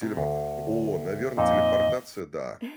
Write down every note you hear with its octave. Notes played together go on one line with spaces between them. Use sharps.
D2
F2 A#2 D#4 D#5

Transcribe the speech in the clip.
Телепо- О, наверное, телепортация, да.